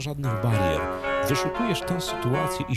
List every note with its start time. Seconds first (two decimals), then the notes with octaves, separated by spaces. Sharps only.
0.24 F#2
0.50 C#3 G#3 C#4
0.76 F#2
1.02 C#3 G#3 C#4
1.28 F#3
1.54 A3 F4
1.81 F#3
2.07 A3 F4
2.33 F#3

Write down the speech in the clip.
żadnych barier. Wyszukujesz tę sytuację i